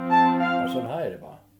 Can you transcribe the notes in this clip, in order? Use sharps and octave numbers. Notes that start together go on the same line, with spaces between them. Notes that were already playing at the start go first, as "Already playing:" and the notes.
Already playing: F3 C4
A5
F5